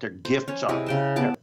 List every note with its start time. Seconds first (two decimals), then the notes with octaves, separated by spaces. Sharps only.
0.25 C5
0.48 C#4 C#5
0.69 C3 E4 G#4 D#5
0.86 C#3 G5 A5
1.16 B3 A5 D6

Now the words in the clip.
their gifts are, their